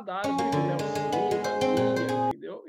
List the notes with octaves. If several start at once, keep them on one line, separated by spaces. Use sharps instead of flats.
C#4
A#3
D3
G#3
G#3
B3
G#3
C5
C4
A#2
C5
G#4